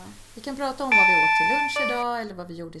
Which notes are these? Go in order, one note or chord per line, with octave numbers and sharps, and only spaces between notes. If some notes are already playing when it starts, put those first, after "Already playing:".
A5 D7
D5